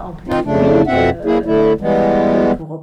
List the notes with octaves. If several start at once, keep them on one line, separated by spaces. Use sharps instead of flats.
D#3 C4 D#4 F4
F2 C#3 A3 D4
F2 B2 C4 E5 F#5
A#3 E4 G#4
D3 A3 E4
E3 G3 G#3 B3